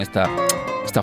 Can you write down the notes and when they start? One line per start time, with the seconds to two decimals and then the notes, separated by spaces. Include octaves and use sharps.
0.24 A#2 F3
0.37 C#5
0.52 C5
0.67 C5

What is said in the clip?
esta esta